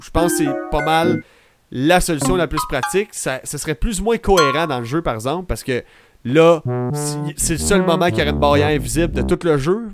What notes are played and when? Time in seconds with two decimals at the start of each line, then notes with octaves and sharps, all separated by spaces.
0.17 D#4 F4 G5 G6
0.46 C#5 D#5 F#5
0.79 F#6 C7
1.03 A2 D#3 B3
2.21 C#3 C4
2.57 B5 C6 D#6
2.83 G#5 D6 F6 G6
4.37 C6 C#6 F6
6.65 B2
6.90 D3
7.39 E1
7.57 D#2
7.72 F#3
8.09 A2
8.22 D2
8.53 G2
8.71 G#1
8.92 E1
9.12 C2